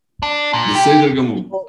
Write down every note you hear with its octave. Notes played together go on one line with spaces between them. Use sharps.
D4
A#2
G4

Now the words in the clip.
בסדר גמור.